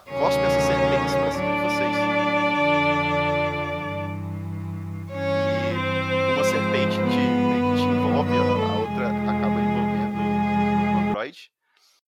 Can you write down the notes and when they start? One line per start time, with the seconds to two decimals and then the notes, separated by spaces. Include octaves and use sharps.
0.10 D2 C3 D#3 F#3 C#4 C#5
1.35 A2 D4 D5
1.40 F#3
2.60 F2 D3 F3
3.86 G2 E3
5.12 G2 E3 C#4 C#5
5.76 C4 C5
6.38 G#2 F3
7.01 B3 B4
7.63 G2 D#3 F#3
8.26 B3 B4
8.57 A3 A4
8.88 F2 C3 F3 G#3 G#4
10.14 F2 C3 F3 G#3 G#4